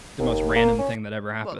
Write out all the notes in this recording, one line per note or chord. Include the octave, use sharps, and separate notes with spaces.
F#1 D#2
A#3
C#4